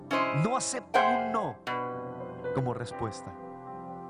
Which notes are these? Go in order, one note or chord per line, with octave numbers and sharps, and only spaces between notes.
C#4 E4 C5 D#5
G#4 C5 E5 F#5 G5
B2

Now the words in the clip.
no aceptan un no como respuesta.